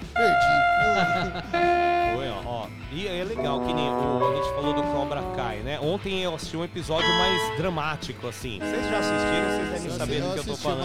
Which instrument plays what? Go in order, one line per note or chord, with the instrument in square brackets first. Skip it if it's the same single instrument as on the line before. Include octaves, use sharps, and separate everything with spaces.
[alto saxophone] F5
F4
[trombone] B2 [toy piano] G4 G#4 E5
[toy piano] G4 D5 B5 [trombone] C#5
[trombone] D4
F#3
[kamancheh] A3 [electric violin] B5 G#6
[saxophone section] G#3 B3 D#4 G#4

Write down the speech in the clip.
perdi. Foi, ó, ó. E é legal, que nem o, a gente falou do Cobra Kai, né? Ontem eu assisti um episódio mais dramático, assim. Vocês já assistiram, vocês devem Eu saber do que eu tô assisti, eu falando.